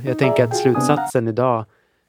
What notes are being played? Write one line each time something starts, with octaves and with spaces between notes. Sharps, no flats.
D#4
G#4 D5 E5 A#5
A#2
F4 F#4 G#4 G5
C3 B3 D4 G#5 D#6
F5 F#5 A#5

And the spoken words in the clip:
Jag tänker att slutsatsen idag